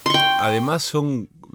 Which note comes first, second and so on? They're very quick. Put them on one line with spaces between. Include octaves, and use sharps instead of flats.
C6 C#6 G5